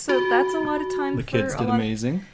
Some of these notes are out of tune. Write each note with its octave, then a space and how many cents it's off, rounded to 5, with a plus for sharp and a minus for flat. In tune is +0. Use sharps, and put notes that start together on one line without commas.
F#4 +5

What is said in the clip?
So that's a lot of time. Mm-hmm. The for kids a did lot of- amazing.